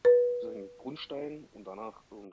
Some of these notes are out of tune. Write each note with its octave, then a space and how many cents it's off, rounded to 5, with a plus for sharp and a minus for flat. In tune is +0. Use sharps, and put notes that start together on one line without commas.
B4 -20